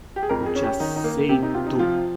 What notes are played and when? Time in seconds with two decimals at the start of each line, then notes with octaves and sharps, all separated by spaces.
0.16 G4
0.23 G#4
0.29 F2 A#4
0.46 G#4
0.55 C#4
0.63 G4
0.80 D#3 D#4
0.96 D#4
1.04 A#3
1.29 C3 G4
1.42 D#4
1.54 C3 F4
1.67 D#4
1.79 F3 F4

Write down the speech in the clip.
Eu te aceito